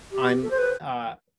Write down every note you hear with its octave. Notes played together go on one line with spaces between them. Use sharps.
G4
A4
C5
B4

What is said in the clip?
I'm uh,